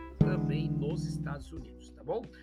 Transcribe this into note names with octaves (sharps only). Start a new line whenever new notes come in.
D3 E3 G#3